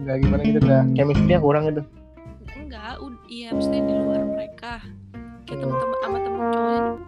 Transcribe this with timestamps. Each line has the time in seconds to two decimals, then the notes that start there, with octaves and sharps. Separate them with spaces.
0.22 C#2 G2 F3
0.44 A3
0.61 C3 E3 F#3 A3
1.14 G#1 F2 F3 G#3
3.51 C#2 D#5
5.71 C5
6.07 G4
6.38 A#3